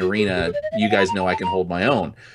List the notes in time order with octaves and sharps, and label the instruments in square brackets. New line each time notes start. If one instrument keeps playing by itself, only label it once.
[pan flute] F#4
G#4
G4
A4
D5
D#5
E5
F5
F#5
B5
A#5
A5
A5
A#5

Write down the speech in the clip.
arena, you guys know I can hold my own.